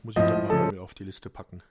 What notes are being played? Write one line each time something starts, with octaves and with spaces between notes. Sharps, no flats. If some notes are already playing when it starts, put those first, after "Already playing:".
A2 F3 D#5
C#3 F3 A4